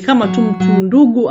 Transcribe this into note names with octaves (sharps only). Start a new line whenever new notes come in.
F#3
F#3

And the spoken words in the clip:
kama tu mtu ndugu,